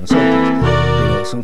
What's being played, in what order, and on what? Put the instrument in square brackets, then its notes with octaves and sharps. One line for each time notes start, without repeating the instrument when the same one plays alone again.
[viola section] E3 A#3 A4 [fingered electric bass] C4
[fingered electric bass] D#2 B2 [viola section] F#4 A#4 D5